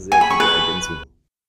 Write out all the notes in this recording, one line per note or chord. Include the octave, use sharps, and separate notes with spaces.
G#5
B5
C#6
B4